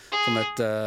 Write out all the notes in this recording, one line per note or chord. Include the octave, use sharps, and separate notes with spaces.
G#4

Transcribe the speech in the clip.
som et